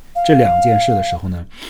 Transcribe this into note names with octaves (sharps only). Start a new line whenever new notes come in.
F5